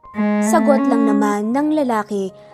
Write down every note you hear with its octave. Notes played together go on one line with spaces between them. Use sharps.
G#3
A3
C#4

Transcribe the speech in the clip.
Sagot lang naman ng lalaki